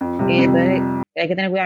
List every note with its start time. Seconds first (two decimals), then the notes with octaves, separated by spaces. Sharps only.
0.01 F2
0.19 C3 G3
0.38 F2